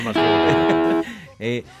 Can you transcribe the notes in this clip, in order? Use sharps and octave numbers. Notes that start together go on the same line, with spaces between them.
E4 G#4